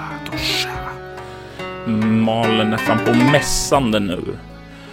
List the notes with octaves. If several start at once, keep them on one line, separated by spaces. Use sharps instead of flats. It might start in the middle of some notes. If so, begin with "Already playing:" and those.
Already playing: D#3
D4
C3 D#4
G4
F#4
F#3
A#2
F#3
A#2
G3 F#4
C4
A#2 D4
G4
F#4
D#4
D4
F#3 C4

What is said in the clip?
dosha. Maler nästan på mässande nu.